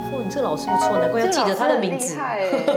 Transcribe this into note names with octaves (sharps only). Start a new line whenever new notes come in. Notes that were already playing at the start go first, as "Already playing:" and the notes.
Already playing: C#2 B2 F#3 A#3 G#5
F#5 A#5
D#5 F#5
B4 D#5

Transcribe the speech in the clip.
哦，你这个老师不错，难怪要记得他的名字。